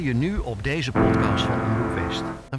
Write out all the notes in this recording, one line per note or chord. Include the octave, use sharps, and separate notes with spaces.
C2 F2 A2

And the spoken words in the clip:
je nu op deze podcast van Omroep West. Dan